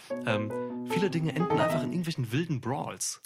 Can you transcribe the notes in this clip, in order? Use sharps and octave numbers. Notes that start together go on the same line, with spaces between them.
B2 C#5
B2 C5
B2 B4
B2
C3 A4
C3
C3
G#4
D#3 A4
D#5
B2 E5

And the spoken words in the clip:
Ähm, viele Dinge enden einfach in irgendwelchen wilden Brawls.